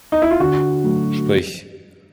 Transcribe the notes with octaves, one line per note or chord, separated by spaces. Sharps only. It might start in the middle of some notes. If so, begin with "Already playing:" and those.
D#4
E4
F4
D3 F#4
F#3 A3